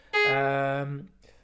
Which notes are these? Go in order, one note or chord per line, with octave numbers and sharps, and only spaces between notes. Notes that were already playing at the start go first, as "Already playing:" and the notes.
G#4